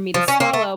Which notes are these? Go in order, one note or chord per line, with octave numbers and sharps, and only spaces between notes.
F3
C#4
A#3
A3